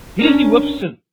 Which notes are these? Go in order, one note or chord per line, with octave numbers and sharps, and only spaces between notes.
C#4 D4 A#4